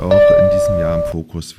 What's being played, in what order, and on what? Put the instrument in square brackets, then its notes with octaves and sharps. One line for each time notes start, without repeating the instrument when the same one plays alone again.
[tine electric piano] D5